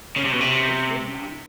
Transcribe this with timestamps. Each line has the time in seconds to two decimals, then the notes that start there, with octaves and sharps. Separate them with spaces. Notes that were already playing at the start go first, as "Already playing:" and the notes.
0.16 C#3
0.25 C3
0.32 B2
0.40 C3